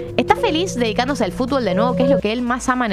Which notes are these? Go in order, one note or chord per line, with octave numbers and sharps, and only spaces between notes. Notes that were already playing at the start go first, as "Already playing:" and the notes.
Already playing: C#3 F#3 F4 B4
C#5
A#2 F3 B4
C#3 F3 C#5
C#5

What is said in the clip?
Está feliz dedicándose al fútbol de nuevo, que es lo que él más ama en